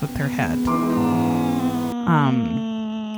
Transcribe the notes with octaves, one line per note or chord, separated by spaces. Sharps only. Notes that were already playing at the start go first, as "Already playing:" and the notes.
Already playing: G5
B3
B3
G#3
B3
E3 C6 D6
G#3
G#2
E3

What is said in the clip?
with her head. Um,